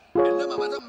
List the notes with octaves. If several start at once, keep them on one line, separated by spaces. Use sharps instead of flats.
F4 G#4 C#5
G#4